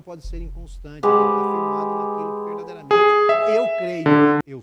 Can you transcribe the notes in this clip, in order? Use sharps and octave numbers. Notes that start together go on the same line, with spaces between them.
F1
G#3 G4 B4 F#5
G#4
E5
D3